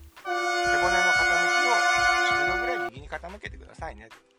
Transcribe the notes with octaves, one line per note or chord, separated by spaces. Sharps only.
F4 D5 F#5